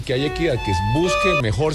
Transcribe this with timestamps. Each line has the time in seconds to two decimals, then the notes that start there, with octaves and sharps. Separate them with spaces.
0.17 F#4
0.56 A5
1.04 D5 D#6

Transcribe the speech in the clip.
que haya equidad, que busque mejor